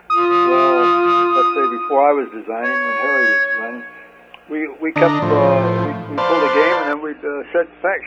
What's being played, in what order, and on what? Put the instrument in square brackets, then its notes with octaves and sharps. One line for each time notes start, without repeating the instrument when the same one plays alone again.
[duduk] F4 [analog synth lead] D#6
[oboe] C#5
[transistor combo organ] D3 D4 D#5 A#5
A2 F3
B4 C5 D5 F5 A5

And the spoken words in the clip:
well, let's say before I was designing, when Harry was designing, we we kept uh, we we build a game and then we'd uh, shut fact